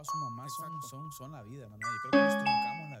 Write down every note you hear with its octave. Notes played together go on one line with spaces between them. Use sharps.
C#6
D6 F#6 B6
G#3 C#4 C#5 G#5
G#5 C#7 E7